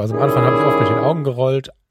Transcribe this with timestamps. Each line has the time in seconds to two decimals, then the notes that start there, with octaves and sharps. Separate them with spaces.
0.12 D#3 G3 C#4 E4 G#4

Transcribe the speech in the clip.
Also am Anfang habe ich oft mit den Augen gerollt,